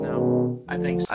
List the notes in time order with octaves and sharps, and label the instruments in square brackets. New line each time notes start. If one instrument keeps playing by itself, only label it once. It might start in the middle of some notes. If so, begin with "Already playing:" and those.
Already playing: [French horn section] G2 D#3 G#3 C#4 F#4
[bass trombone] B2
[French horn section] D2 D3 F3